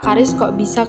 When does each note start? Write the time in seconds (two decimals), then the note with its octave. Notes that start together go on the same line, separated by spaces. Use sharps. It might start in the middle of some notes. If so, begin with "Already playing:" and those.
0.03 C3 C4 C#4
0.28 E3
0.53 F4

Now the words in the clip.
Karis kok bisa